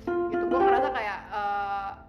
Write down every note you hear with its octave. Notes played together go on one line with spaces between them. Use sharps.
F4
F4
F4
G4
C5